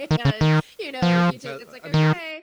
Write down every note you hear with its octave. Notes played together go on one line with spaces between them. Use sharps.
D#3
C#3
D#3
F3
D#3